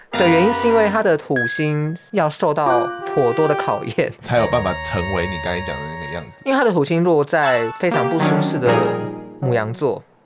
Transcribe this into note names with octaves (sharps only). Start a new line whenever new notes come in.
F#2 B3 G4 A#4 B4 F5 A#5
G#6
F4 D6 F#6
G4
D#2 C#5 A#5
A5 C#6 E6 F#6
A#3 G4
D#3 F#3 C#4 D4
A#2 F3 G3 D#4 G#4 A#4
F#3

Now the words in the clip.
的原因是因为他的土星要受到颇多的考验，才有办法成为你刚才讲的那个样子。因为他的土星落在非常不舒适的牡羊座。